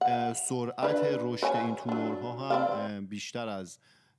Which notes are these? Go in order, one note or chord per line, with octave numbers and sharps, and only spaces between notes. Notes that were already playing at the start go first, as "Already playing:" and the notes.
F#5
D4 B4
B4 C#5 G#5
F#3 D4
C4 D5 F5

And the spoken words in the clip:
سرعت رشد این تومورها هم بیشتر از